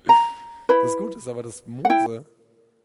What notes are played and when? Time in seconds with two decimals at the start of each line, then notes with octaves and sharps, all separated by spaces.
0.09 A#5
0.69 E4 B4 B5
1.85 F#5
1.90 E4 G5